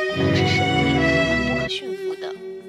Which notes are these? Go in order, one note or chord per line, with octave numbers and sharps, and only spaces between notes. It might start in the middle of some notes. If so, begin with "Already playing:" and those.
Already playing: D#5
G#1 F#2 C#3 E3
F#5
D#2 C#3 E3
E5
C#2 B2